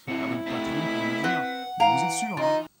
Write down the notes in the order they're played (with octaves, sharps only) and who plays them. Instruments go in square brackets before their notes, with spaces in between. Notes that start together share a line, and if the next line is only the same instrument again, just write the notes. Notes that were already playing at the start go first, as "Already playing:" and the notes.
[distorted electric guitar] F#3 C4 [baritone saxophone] E4 [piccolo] C#7
[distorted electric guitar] A3 C4 [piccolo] B6
[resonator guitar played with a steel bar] C4 B4 [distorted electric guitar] F#5
[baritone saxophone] E3 [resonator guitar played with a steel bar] F5 A#5 [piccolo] D7
[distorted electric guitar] E3 [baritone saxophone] D#4 [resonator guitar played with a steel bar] F4